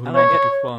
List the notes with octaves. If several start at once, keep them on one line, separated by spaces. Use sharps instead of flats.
C#5